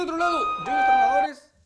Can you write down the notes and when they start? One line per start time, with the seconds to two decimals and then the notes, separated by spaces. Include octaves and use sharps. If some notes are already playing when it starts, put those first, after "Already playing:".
0.20 D#6
0.68 G5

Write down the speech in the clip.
otro lado, Yoyos Tronadores,